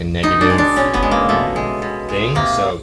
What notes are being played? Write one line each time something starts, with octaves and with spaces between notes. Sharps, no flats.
B2 D#4
D4
G#3
D4
B2 C#4
B3
G#3
A#3
B2 A3
G#3
B2
G#3
C3 A#3